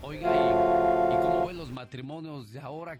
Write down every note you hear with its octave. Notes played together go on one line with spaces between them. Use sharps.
C#3 F3 A3 F4 F#4 F5